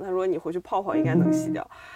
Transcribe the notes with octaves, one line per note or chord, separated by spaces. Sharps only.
D#4
C3
F3
D#4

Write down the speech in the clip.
他说你回去泡泡应该能洗掉。